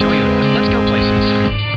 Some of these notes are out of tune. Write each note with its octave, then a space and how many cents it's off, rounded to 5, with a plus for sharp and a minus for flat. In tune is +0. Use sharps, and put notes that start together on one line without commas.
G#3 +0 C4 +0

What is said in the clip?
Toyota, let's go places.